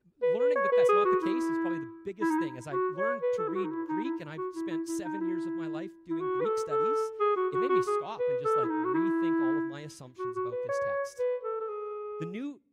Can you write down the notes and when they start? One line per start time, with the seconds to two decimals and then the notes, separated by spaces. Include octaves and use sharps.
0.22 B4
0.39 B4
0.56 C#5
0.72 B4
0.89 G#4
1.05 F#4
1.22 E4
2.22 E4
2.30 D#4
2.38 E4
2.72 F#4
2.96 C#5
3.22 B4
3.38 A4
3.48 E4
3.55 F#4
3.64 D#4
3.71 E4
3.88 D#4
4.04 E4
4.37 F#4
4.55 E4
4.71 E4
4.88 E4
5.04 D#4
5.20 E4
6.10 E4
6.20 F#4
6.41 B4
6.45 A4
6.70 A4
7.20 G#4
7.36 F#4
7.54 F#4
7.69 F#4
7.87 G#4
8.19 B4
8.45 A4
8.64 E4
8.70 D#4
8.85 F#4
8.94 E4
10.19 F#4
10.36 F#4
10.52 B4
10.69 C#5
11.19 B4
11.43 A4
11.60 A4
11.69 G#4